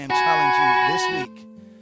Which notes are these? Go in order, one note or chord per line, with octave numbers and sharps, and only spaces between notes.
F#4 G#5 B5